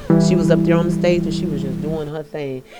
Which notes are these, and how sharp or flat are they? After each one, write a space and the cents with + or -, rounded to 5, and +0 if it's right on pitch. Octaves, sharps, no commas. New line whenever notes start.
E3 +0 G3 +0 E4 +5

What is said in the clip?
She was up there on the stage and she was just doing her thing.